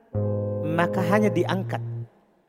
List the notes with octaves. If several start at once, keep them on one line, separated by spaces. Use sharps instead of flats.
G#2 B2 G#3 C5
A#2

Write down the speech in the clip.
maka hanya diangkat